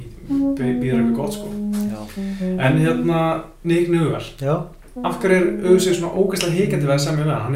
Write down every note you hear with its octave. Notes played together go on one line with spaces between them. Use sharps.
C#4
B3
A#3
G#3
G3
F#3
C4
B3
B3
A#3
G3
G#3
A3
G3
F#3
D3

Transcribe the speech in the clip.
býður eitthvað gott, sko. En hérna, Nick Já, af hverju er auðvitað svona ógæslega híkandi við að semja með hann?